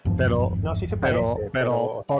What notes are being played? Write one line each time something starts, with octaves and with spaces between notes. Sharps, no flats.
G#1 E2 G2 F3